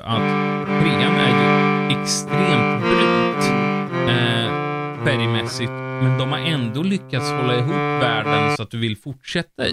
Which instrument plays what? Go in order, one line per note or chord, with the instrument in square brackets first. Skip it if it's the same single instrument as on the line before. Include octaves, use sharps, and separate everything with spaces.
[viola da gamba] D3 G3
D3 G3
D3 G3
F3 A#3
D3 G3
C3 F3
D3
A#2
C3
D3
D3
D3